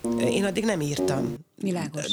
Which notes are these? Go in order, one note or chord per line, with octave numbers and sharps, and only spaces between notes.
A#2
F#2
A#2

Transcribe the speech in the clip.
én addig nem írtam Világos.